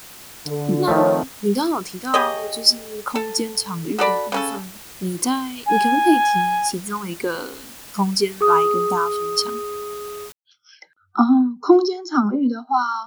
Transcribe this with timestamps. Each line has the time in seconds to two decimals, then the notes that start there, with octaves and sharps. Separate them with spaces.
0.46 D3
0.88 D#3 F3 A3 C#5
2.14 G4 G#4 C#5 D#5
3.15 A4
3.99 F#4 A4 D5 B5
4.32 C#3 C#4 A4
5.66 G#5
8.41 G#4 D#6